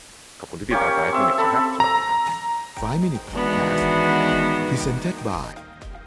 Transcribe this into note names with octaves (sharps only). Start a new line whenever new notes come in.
A#3 C#4 G4 C#5
C4 E5
A4 B5
A#5
D#3 E3 G#3 B3 D4 F#4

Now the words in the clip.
ขอบคุณที่ติดตาม 5 minutes นะครับ สวัสดีครับ 5 minute podcast presented by